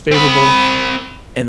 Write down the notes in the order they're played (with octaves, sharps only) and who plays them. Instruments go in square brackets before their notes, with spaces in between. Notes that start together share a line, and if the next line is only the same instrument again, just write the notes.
[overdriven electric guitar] C4 B5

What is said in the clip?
favorable. And